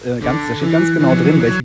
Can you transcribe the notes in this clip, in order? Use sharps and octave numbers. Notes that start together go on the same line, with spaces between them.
D3
E3
E3
F#3
E3
F#3
E3
F#3